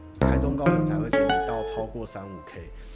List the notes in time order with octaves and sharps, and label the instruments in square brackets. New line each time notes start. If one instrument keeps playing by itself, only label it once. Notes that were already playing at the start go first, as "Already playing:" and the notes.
[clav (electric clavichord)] C2 [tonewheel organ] C4 C#4
[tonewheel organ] D#3 D#4 [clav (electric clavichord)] F3
[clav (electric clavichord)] C#4 [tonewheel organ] A4 G#5
[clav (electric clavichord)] F#5